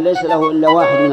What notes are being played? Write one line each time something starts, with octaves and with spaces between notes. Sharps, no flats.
F#5
A5
C#6
B5
C#5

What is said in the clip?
ليس له إلا واحد من